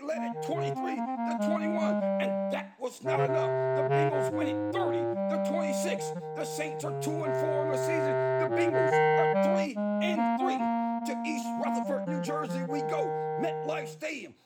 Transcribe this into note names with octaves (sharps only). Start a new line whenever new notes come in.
A#3
D#3
C#3
C4
A#3
C4
A#3
G#3
G#3
G#3
G3
C3
C#3
C3
C#3
C3
G#2
A#2
G3
D#3
F3
D#3
C#3
C3
A#2
C3
D#3
G3
G#3
A#3
C4
A#3
A#3
A#3
A#3
G3
F3
D#3
F3
D#3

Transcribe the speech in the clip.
led it 23 to 21. And that was not enough. The Bengals win it 30 to 26. The Saints are 2 and 4 in the season. The Bengals are 3 and 3 to East Rutherford, New Jersey, we go. MetLife Stadium.